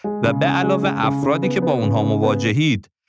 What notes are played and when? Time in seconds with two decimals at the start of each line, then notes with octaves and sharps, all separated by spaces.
0.04 G#3
0.24 C#3
0.44 C#3
0.63 G#3
0.83 C#3
1.03 C#3
1.23 C#3
1.43 B3
1.62 B3
1.82 C#3
2.02 C#3
2.23 B3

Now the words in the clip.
و به علاوه افرادی که با اونها مواجهید